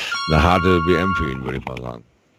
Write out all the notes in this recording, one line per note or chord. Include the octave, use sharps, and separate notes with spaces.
C#6 F6